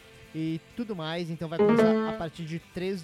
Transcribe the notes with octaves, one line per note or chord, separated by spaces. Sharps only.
G#3
A#3
A3